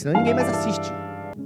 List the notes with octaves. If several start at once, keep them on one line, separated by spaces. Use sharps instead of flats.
G2 E3 F5
E5
D5
A4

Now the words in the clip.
senão ninguém mais assiste.